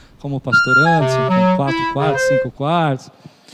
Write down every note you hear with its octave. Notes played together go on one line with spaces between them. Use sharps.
F6
G#5
C3
F#3
E4
C#3
C5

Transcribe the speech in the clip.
como o pastor Anderson, com quatro quartos, cinco quartos.